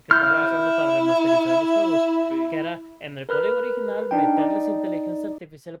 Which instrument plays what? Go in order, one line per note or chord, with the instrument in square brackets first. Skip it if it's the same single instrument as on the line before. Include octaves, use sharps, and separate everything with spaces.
[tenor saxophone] E4 [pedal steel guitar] F6 G6
[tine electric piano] A#4 B4 F6 F#6
D4 D#4 G5
D#4 D5